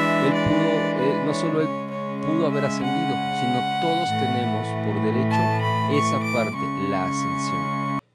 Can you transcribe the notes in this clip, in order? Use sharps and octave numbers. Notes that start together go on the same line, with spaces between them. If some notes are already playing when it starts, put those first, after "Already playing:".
Already playing: E3 G#3 D4 E5
D5
B4
C#5
C#3 G#3 C#4 C#5
C#5
C#5
E5
F#5
A2 E3 A3
A5
B5
C#6
D6
C#3 G#3 C#4 C#6